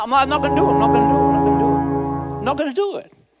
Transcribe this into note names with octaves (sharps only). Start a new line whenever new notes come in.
E2 C#3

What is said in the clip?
I'm like, I'm not going to do it. I'm not going to do it. I'm not going to do it. I'm not going to do it.